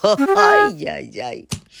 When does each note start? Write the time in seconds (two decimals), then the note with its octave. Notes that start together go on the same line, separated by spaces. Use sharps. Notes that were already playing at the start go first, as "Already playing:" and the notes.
0.18 C#4
0.27 G4
0.36 G#4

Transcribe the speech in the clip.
ay, ay, ay.